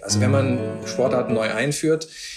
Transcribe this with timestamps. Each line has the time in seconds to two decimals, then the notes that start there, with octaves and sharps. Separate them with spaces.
0.10 G#2
0.33 F#3
0.58 A3
0.82 F#3
1.06 A3
1.29 A3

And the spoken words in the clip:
Also wenn man Sportarten neu einführt,